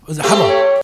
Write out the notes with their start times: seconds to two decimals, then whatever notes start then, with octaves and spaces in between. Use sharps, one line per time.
0.24 A3 C4 G4
0.49 C#5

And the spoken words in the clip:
Also Hammer.